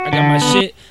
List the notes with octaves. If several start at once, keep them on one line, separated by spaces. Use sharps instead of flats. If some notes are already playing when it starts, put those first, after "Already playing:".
Already playing: F#4
D3
B3